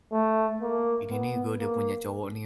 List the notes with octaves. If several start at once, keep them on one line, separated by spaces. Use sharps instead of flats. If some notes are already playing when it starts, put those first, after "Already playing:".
A3
A#3
B3
A#3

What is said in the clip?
Ini nih gue udah punya cowok nih,